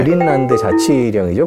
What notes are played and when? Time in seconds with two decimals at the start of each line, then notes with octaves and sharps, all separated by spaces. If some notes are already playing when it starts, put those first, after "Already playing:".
Already playing: F#4
0.10 B4
0.20 G5
0.30 F#4
0.51 A4
0.72 E4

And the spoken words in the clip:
그린란드 자치령이죠.